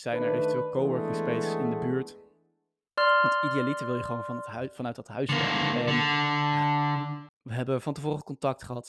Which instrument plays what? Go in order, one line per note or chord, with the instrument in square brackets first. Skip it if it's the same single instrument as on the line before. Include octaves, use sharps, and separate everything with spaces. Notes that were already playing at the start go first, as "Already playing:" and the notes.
[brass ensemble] D#3 A3 D4 B4
E3 G#3 A3 B3 D4 G#4
[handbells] D5 C6 F6
[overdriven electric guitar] D3 A#3
D3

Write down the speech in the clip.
Zijn er eventueel coworking spaces in de buurt? Want idealiter wil je gewoon van het huis, vanuit dat huis werken. En ja, we hebben van tevoren contact gehad.